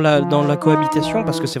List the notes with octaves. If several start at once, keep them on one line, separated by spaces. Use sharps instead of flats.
F3
D#4
E3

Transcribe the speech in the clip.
la, dans la cohabitation, parce que c'est